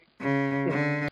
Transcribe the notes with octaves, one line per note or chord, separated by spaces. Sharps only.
C#3
D3